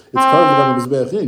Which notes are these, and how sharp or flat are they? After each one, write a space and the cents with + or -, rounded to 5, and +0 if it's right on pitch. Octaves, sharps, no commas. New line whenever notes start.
C4 +20